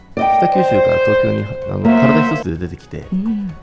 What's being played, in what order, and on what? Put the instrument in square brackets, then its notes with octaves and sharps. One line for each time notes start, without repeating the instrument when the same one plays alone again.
[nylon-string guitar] D5 D#5 G5
[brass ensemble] C5
[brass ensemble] F#3 C5 E5 [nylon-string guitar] A#3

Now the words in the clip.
北九州から東京にあの体一つで出てきてうん、